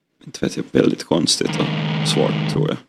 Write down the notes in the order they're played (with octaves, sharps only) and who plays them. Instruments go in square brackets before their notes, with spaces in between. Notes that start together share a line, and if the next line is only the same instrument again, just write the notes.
[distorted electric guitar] C#2 D#3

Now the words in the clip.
inte vet jag, väldigt konstigt och svårt tror jag.